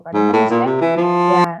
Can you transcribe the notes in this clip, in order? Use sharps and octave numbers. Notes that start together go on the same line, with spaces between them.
G#2
A2
A#2
C3
E3
F3